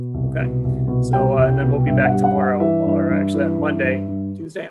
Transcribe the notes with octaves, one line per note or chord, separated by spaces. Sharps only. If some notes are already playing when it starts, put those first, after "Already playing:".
Already playing: B2
C2
B2
C2
B2
G3 G5
C2
B2
G2 E5
F#5
G3
F#5
G2
F#5
E3 E5
G2
G2
E3
G2
G2
G2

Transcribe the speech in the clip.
Okay. So, uh, and then we'll be back tomorrow, or actually on Monday, Tuesday.